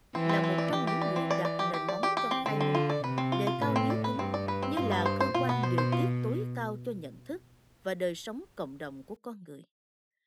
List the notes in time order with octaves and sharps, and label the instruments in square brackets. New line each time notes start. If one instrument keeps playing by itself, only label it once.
[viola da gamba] E3 [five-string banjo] C4
[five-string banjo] C4
C4
D5
[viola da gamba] E3 [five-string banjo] G4
[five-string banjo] G4
D5
C4
D5
D5
G4
G4
D5
G4
G4
C4
[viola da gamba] D3 [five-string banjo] C4
[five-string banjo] C4
F4
D5
[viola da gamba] C3 [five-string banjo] B4
[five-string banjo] C4
F4
F4
[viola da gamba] A2 [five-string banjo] B4
[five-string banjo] C4
D5
B4
[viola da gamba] G2 [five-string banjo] C4
[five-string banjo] D5
B4
C4
[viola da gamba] G2 [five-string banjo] F4
[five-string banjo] B3
C5
C5
[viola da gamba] B2 [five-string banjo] F4
[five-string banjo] B3
C5
C5
F4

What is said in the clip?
là một trong những người đặt nền móng cho khai minh, đề cao lý tính như là cơ quan điều tiết tối cao cho nhận thức và đời sống cộng đồng của con người.